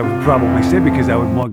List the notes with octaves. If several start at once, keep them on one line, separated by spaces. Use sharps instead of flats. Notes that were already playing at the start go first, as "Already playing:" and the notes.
C3 F4
F2
E3 E4
F2
F3
F3